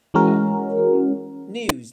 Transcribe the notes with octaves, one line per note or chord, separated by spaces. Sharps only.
E3 G#3 C#4 F#4 A#4